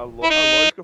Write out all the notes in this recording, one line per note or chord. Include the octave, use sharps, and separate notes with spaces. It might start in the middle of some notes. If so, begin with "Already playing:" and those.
E4
D#4